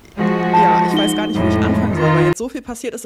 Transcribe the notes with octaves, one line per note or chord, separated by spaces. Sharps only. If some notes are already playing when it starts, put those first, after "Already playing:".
F3 G#3 F#4
A5
D#4 G7
F2 A2 G#3
D#3 F4